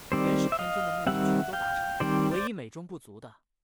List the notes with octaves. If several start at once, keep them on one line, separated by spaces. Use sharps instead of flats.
D#3 G3 C4 C5 D5
E5
D#5 F5
D#3 G3 C4 E5 F#5
F5 G5
D#3 G3 C4 C5 D5
C5 D5